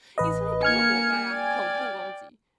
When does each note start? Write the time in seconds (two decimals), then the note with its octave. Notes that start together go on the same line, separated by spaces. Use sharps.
0.18 A1 B4 D#5
0.63 A#3 G#5 F6 G#6 C#7
1.33 D5 G5